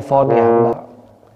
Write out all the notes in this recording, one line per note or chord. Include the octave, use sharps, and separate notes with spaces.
A#2